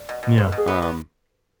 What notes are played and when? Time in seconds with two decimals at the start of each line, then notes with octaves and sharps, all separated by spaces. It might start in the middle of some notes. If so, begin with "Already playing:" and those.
Already playing: D5
0.09 B2
0.23 B2
0.37 B2 C5
0.47 B4
0.52 B2
0.57 G#4
0.67 B3 B4
0.82 B3